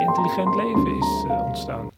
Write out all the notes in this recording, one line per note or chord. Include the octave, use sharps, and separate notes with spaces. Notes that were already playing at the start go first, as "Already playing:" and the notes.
Already playing: G5
C6
A#5
C6
D2 D3 G3 C4 C6
A#5
F5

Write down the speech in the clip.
intelligent leven is eh, ontstaan.